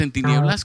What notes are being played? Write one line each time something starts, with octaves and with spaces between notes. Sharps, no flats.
D3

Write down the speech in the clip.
en tinieblas,